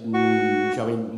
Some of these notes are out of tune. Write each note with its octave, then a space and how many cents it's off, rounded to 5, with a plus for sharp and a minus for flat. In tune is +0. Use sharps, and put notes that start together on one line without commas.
F#4 +0 C#6 +0